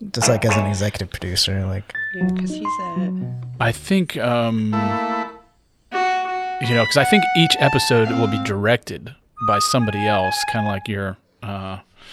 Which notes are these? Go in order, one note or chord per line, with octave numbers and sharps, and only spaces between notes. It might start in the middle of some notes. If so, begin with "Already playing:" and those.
B1 E3 A3 E5 F5 G5
D#2 G#2 A3 C#5 E5 G#5
A6
F#3
D#4
C6
F#3
B2
D2
A3 A#3 E4
F#4
F#4
B5
F#5
A5
C4 F5
D#6
G#5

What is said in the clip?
just like as an executive producer, like Yeah, because he's a I think, um, you know, because I think each episode will be directed by somebody else, kind of like your uh,